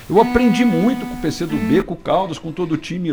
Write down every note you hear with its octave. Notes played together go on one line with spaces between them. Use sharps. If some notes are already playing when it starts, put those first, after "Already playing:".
B3
A3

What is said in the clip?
Eu aprendi muito com o PC do B, com o Caldas, com todo o time